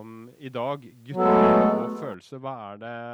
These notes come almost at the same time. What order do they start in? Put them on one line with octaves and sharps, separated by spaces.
F#3 B3 A4 G#3 A3